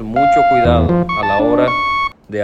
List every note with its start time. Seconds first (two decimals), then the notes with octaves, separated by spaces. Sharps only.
0.16 F5
0.65 E2
0.89 F3
1.09 C#6
1.23 A5
1.39 D4
1.68 C#6